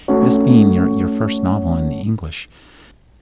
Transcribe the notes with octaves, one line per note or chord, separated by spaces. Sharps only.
A3 C#4 F#4 C#5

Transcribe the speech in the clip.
this being your, your first novel in English?